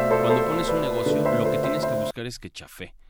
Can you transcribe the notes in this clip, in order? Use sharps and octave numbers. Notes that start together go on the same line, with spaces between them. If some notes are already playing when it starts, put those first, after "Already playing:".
Already playing: B2 A3 C5 D5 E5 F5
A4 C5
A4 C5
B4 D5
D3 A3 B4 D5
C5 E5
A4 C5
C5 E5
C5 E5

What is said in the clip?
cuando pones un negocio, lo que tienes que buscar es que chafe,